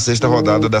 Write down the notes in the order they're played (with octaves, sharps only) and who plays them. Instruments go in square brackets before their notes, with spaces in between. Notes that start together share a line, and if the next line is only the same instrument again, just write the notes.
[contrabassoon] D#3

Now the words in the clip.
sexta rodada da